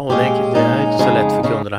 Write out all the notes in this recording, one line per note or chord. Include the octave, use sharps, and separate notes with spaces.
A#2 G#3 C#4 G4
A#2 G#3 C#4 D#4
F2 C#3 G#3
C#3 G#3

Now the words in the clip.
och det, det är inte så lätt för kunderna